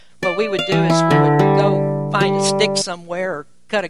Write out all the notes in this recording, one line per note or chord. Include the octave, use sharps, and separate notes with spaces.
D5
F5
E3
E4
D3
G3
G3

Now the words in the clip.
what we would do is we would go find a stick somewhere or cut a